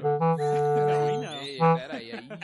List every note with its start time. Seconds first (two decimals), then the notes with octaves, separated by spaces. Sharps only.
0.03 D3
0.20 E3
0.38 D3
1.60 E3